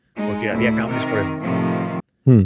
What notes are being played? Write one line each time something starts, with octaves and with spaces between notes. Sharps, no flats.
G#3 D#4
D2 A2 E4
C3 D#3 A#4
A2 C3 D#3 F3